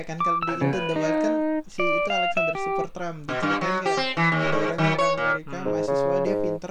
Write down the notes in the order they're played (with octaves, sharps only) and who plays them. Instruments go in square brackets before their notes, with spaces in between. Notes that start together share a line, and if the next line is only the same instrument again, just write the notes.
[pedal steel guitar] D6
E6
C#3
B4
D#4
D5
F5
E5
G4
[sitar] B2
G2
F#3
G4
C4
E3
D#2
G#2
D#3
C#5
A#2
[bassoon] G#2
C#3
G#2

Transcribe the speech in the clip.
kan kalau di Ada, Into the Wild iya. kan si itu Alexander Supertramp diceritain kayak ada orang nih orang Amerika Hmm. mahasiswa dia pinter